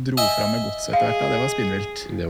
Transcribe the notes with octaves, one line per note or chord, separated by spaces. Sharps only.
D#5 E5 G#5
G#4 F5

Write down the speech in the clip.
dro fram med godset etter hvert, da, det var spinnvilt. Det